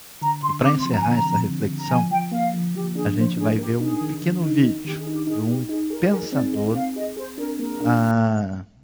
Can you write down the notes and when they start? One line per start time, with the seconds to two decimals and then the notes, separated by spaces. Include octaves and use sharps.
0.21 D3 A#5
0.42 D3 C6
0.63 C4 D6
0.78 C6
0.85 F3
0.92 A#5
1.01 G#5
1.05 D3 A#5
1.26 F3
1.48 D3
1.69 D3
1.79 A#5
1.90 F3 G#5
2.10 F3 G5
2.31 A#3 F5
2.54 F3
2.74 F3 G4
2.95 D4 G#4
3.16 F3 C5
3.37 D4 G#4
3.58 G4 A#4
3.80 D#4 G#4
4.01 D#3
4.22 D#3
4.43 D#4
4.64 D#4
4.85 D#3 G4
4.99 G#4
5.07 D#4
5.13 G4
5.27 D#4 G#4
5.48 D#4 G4
5.69 D#4 G#4
5.90 G#4 A#4
6.11 G#4 A#4
6.32 C4 D5
6.54 G#4 D#5
6.74 C4 F5
6.96 G#4 D#5
7.17 G#4 C5
7.38 D4 A#4
7.58 A#3 A#4
7.81 D4